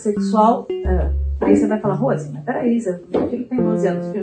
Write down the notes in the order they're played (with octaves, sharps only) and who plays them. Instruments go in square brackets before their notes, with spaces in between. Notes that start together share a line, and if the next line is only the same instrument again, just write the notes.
[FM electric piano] G3
F#4
C#2
D4
F#4
D3
[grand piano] F3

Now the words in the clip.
sexual. Uh, aí você vai falar, Rose, mas peraí, meu filho tem 12 anos. Eu